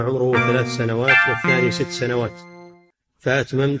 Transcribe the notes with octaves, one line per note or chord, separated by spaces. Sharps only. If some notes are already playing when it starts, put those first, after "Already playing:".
B2 A#3 D6
F5 G5 A5 D6
F3 C7